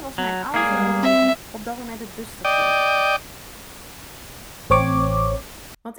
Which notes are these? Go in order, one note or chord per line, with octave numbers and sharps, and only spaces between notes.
F#3
G3 G#3 A#3 G#4
C4 E5
D5 D#5 G5
A1 C4 C#5 D6